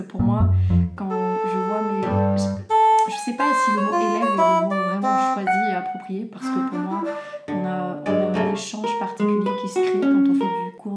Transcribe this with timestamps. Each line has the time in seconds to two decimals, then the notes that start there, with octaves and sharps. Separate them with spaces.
0.19 A#2
0.40 F#2
0.70 F2
1.11 A4
2.03 G2 G3
2.70 A4
3.12 G#5
3.39 C5
3.77 C#5
3.92 F4
4.22 C#5
4.38 E4
4.71 D5
5.03 C4
5.47 F#5
6.41 C4
6.72 D4
6.90 E4
7.04 D5
7.48 D3
8.06 G2 G#3 D5
8.34 C#3 A3 A#3
8.84 A#4
9.20 G#3
9.46 B4
9.76 F#4
10.02 C#4
10.41 A#4